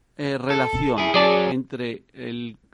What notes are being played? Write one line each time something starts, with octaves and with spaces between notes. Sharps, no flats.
A4
E4 G#4
F#3 C#4 G#4 D5 A5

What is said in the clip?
relación entre el